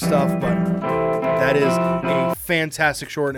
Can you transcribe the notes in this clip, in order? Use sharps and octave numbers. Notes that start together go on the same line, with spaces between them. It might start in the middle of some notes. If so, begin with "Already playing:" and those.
F2 E3 G3
F2 E3 G3
C3 E3 A3 C4 E4
C3 E3 A3 C4 E4
C3 F3 C4 E4
C3 F3 C4 E4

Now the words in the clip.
stuff. But that is a fantastic short.